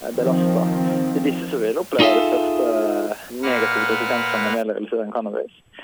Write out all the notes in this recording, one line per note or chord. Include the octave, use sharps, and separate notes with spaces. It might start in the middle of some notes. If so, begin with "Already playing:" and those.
D#3 F3 C4
D#4 F4 G#4 A4 E5 F5
A#2 A#3 B4 F#5 F6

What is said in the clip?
belasta. Det er disse som vil oppleve de største negative konsekvensene ved legalisering av cannabis.